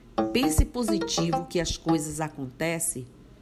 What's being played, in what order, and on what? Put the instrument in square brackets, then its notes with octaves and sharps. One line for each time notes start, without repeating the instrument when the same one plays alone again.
[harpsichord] A2
D#3
E4
A#4
E2
C4
E3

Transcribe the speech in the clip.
Pense positivo que as coisas acontecem.